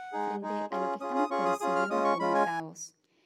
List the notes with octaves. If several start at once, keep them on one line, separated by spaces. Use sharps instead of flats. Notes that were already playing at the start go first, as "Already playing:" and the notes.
Already playing: F#5
G#3 D#4 G#4
G#3 D#4 G#4
C#4 F4 G#4
C#4 F4 G#4 D#6
D#6
C#4 F4 G#4 C#6
D#6
C#4 F4 G#4 D#6
F6
G#3 C#4 F4 D#6
C#6
G#3 C#4 F4 B5
G#5